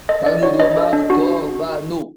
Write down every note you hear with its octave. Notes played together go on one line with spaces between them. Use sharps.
A4 D#5
D4 D5
F#4 C#5
D4 D#5
A4
D4
F#4